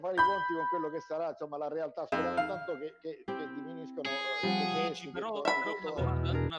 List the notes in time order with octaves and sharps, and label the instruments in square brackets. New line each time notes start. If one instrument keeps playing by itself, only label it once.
[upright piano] B5 G6
[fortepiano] F2
F5
[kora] C4 E4 G4
[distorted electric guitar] G#4 [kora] C#5
[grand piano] F3 [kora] G3 [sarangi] F#5
[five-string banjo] E5 B5
[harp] E2 B2
D4 G#4 A#4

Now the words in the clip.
fare i conti con quello che sarà, insomma, la realtà. Speriamo intanto che, che, che diminiscono uh, i decessi Dici, però, però una domanda, una